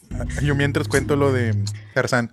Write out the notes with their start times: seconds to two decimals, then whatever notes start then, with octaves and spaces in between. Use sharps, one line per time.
0.11 G1 C#2
0.48 G#2 F4
0.95 G#2 F4